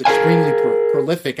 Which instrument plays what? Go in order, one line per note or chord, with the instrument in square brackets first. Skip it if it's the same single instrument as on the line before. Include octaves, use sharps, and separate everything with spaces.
[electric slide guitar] G#4 A#4 B4 F5 G#5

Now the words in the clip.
extremely pro- prolific